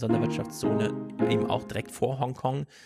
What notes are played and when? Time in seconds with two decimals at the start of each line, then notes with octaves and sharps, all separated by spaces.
0.09 D#3 A#3 F4
0.64 C3 G#3 D#4
1.19 A#2 G#3 C4 F4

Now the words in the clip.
Sonderwirtschaftszone eben auch direkt vor Hongkong,